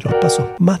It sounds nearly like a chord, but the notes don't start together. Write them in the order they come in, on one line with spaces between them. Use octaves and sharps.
D5 F#4 A#4 G5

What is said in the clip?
los pasos más